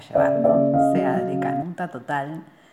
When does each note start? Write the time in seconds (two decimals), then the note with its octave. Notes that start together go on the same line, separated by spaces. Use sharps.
0.15 C#3 D5 E5
0.35 A#3
0.44 D5 E5
0.54 C#3
0.73 C#3 D#5 F5
0.93 F#3
1.13 F#3
1.32 C#3